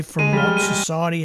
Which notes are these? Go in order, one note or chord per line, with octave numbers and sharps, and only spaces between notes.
G#3 D#7
G3 F6
G3
G#3 D#7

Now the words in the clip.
from what society